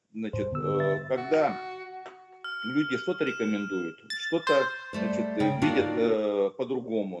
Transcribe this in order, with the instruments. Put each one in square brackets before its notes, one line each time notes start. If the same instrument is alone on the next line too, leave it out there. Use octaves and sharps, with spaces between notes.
[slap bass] G#2 G3 [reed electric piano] C5
[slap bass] D3 D#3 G3 [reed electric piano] B3 E6
[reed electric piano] E5 A6
[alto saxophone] F#4
[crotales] F6
E7
[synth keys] A6
C5
[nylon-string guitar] G3 A3 C5
C#3 G5
A#3 D4 D#4 F4 F#4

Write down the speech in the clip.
Значит, э, когда люди что-то рекомендуют, что-то значит, видят э, по-другому.